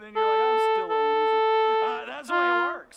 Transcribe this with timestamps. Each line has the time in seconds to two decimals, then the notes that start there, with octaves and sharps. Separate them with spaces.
0.16 A4
0.90 A4
2.30 F4